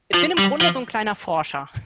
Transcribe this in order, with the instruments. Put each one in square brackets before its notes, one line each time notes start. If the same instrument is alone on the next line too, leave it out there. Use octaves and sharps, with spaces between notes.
[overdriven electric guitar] F3
G3
F3